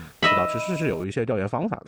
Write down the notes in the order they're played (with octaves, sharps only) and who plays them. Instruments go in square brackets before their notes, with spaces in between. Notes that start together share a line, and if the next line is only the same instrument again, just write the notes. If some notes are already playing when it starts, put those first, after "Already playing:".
[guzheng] D#5 E5 B5